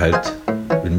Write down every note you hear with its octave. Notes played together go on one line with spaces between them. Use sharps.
G#4 C5 D#5 F5 G#5 A5
D#4 D#5
A2
E3 C#4